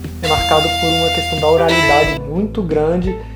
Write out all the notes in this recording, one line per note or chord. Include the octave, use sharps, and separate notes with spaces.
F5
E4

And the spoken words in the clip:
é marcado por uma questão da oralidade muito grande